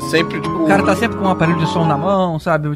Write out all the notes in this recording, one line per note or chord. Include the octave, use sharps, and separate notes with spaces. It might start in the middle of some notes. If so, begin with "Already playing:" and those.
Already playing: E2 C#3 C6
G#3 C#6
E3 C6
F#2
C#6
D#6
G#3
D#3 C#6
C6
F#2
A5
G#3
G#5